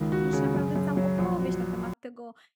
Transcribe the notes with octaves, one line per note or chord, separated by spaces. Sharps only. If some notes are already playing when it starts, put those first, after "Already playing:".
Already playing: C#2 D#3
F#4
C#3
F#2
F#2
F#3
A#1
F#4